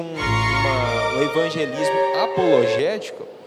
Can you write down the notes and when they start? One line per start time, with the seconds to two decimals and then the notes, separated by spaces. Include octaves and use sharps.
0.16 A1 F4 A#5 C6 C#6 C7
0.81 A#4 D#5 D6
1.33 D#5
1.73 G4 C#5 D5 A#5
2.35 A4 C5 C#5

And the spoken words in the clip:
um, uma, um evangelismo apologético,